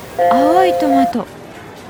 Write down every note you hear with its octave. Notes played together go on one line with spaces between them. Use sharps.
C5 F5
C5
C5
C5
F5